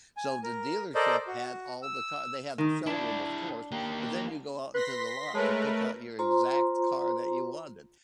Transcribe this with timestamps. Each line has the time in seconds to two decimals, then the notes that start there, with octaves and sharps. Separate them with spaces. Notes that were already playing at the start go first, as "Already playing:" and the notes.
0.17 G#5
0.44 A#4
0.95 A4 A#4 C5 D5 D#5
1.27 F#4
1.82 E6
2.58 D#3
2.86 D4 E4 D5
3.72 A#3 G4
4.74 B4 C6 A#6 B6
5.34 G#3 A3 A#4 B4 C#5 A5
6.19 F4 C5 A#5 C6